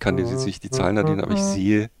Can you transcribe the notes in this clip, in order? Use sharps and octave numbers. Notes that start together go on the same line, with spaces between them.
C3
A#2
C3
C3
D#3
G#3
G3